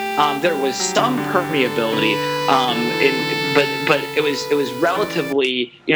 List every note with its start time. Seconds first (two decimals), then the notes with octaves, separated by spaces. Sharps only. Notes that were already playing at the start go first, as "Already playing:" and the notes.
Already playing: A3 G4
0.42 G3 G4
0.61 G3
0.80 F#3
0.98 D3
1.17 D3 G4
1.55 A4
1.92 D3 B4
2.68 E3 A4
2.85 F#3
2.94 E3
3.19 D3
3.44 C#3
4.19 B4
4.95 E3 D5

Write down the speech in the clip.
Um, there was some permeability um, in, but but it was it was relatively you